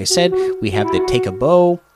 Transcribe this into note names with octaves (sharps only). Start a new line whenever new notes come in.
F#4
F#4
F#4
E4
F#4